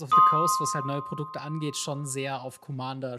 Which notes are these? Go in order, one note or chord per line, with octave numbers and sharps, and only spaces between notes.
C6 D#6